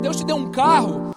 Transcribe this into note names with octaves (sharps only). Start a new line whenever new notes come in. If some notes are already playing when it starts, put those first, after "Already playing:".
Already playing: F3 A#3 D4 G4
F3 A#3 D4 G4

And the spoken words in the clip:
Deus te deu um carro,